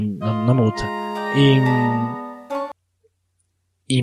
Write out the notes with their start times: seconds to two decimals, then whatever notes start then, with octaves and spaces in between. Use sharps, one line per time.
0.21 F4 D#5
0.76 G#3 A#5
1.15 D5 D#5 G5
1.65 B3 D5 A5 B5
2.50 C#4 D4 C#6